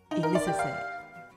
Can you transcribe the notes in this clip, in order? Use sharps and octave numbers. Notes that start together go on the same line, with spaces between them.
D#4
A#4
D5
G4
F5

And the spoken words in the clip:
et nécessaire.